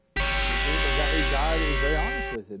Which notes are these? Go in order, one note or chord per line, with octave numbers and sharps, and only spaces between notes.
G1 G4 C#5